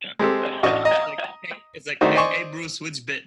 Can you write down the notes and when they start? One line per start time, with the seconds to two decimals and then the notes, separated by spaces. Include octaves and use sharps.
0.19 G#3 C4 G4 A4
0.63 A1 D4 F#4 D#5 C#6 D#6
0.85 D#5 A#5
2.01 D#3 A3 D4 D#4 F#4 C5
2.15 C5 D5 D#5 G#5 C6 C#6